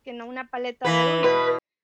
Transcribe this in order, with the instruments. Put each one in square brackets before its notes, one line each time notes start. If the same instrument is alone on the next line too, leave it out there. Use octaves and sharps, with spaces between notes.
[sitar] E3 B4
[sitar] B2 [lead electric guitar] B4